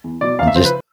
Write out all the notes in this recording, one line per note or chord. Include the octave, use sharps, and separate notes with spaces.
E2
B2 F#3 D5
F#2 F5
E5
C#3 F3 C5
B4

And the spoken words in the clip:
and just